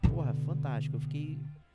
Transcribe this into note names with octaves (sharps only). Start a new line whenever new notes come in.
B2 D3